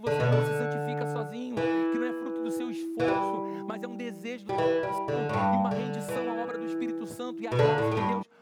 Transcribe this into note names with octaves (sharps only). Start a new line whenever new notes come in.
D3
B2
D3
E3
E3
G3
G3
E3
G3
D3
A2
G2
D3
E3
B2
D3
A2
A2
G2